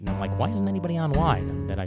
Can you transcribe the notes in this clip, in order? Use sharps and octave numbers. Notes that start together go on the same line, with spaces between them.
G2 F3
D#2 C#3 F3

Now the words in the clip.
and I'm like, why isn't anybody online? And then I